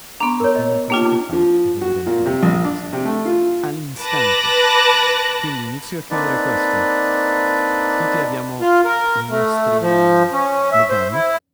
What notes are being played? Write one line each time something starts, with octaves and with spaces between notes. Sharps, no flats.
B3 D4 A#5 C6 C#6
A#4 C#5
D#5
A#3 D4 D#4 F4 G4 G5
D#4 D6
F3
F#4
A#2
C3
A#1
D4
C3
A3
F4
B4 A5 D6 F#6 A#6
A#3 C4 D4 D#4 B4 D5
F4
A#4
A3
F3
C#4
E5
C5
E4